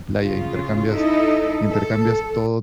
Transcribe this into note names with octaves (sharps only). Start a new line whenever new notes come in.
C#3 F4
D#4 E4 A4 D#5
A4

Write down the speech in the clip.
playa, intercambias, intercambias todo